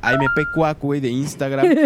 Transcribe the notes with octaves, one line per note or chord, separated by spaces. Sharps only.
F#6
E5
A#5
F6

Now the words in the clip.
AMP Cuac, güey, de Instagram,